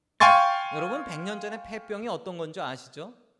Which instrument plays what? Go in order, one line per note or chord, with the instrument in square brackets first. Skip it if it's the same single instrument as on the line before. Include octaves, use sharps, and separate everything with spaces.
[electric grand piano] F5 G5 G#5 C6 C#6 A6